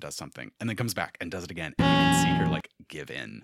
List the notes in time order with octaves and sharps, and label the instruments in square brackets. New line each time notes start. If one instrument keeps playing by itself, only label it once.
[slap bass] E2 A#2 F#3 [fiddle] C#4